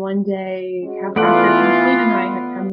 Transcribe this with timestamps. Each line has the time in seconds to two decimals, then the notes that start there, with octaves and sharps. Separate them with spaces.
0.83 G#3 C#4 F#4
1.16 E3 A3 B3 F4 A4 D5 F#5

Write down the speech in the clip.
one day, after Kathleen and I had come